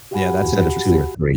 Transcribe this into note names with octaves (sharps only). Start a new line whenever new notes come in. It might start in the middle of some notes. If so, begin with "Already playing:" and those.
F#4 G4 F5 F#5 G#5 B5